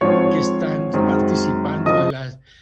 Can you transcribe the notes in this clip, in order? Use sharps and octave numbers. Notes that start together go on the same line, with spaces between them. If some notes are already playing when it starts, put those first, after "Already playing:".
G#2 F3 C4 C#5 C#6
F#2 D#3 G#3 C4
C#3 F3 D#5 D#6